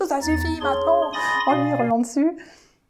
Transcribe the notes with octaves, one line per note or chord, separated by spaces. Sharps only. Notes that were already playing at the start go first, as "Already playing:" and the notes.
E2 D#4 A6
D4 G#4 C#5 C6
G#5 B5 C6 D#6 A6 A#6
B2 D5 F5 G#5